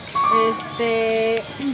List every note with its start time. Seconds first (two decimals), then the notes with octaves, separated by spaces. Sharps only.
0.15 C#6
0.24 D6
0.31 C#6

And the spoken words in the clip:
Este.